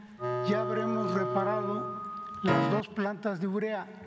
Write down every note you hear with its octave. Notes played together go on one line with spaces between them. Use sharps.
B2 D#6
C#3 G#3 A#3 E4